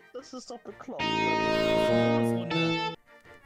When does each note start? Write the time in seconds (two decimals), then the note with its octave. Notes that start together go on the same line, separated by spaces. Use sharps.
1.01 A1 D#4
1.88 A#2
2.51 E3 A4